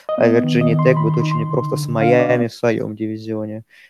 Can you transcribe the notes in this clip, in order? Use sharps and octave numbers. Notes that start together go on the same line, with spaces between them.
D#5
B3
D#3
D#5
D#3
C6
D#3 B5
C6
D#4
C6
D3
D3
D4 F5
D5
B3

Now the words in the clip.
а Вирджиния Тек будет очень непросто с Майами в своем дивизионе.